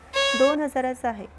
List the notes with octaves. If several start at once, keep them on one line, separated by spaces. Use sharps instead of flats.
C#5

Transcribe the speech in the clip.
दोन हजाराचं आहे.